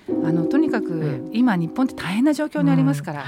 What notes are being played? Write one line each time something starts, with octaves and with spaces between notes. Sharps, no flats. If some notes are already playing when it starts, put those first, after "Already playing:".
C4 D#4 E4 F#4